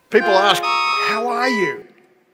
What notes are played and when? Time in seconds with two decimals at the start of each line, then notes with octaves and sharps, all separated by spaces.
0.20 F4 G#4 G5
0.63 A#5 C#6 D#6 E6
0.96 G#4
1.42 B5